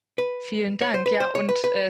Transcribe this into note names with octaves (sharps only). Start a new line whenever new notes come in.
B4
C#5
C5
B4
C5
C#5
B4
B4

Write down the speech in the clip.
Vielen Dank. Ja, und äh,